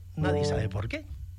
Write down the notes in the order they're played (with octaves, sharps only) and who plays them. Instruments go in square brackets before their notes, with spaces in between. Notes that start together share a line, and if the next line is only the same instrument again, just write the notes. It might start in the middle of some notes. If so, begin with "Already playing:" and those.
[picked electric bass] F#2 F#3 [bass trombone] D3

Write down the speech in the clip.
Nadie sabe por qué.